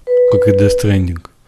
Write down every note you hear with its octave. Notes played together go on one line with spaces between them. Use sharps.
B4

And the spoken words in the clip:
как и Death Stranding.